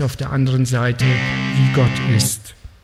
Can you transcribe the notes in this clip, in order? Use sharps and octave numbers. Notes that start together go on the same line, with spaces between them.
C3 G3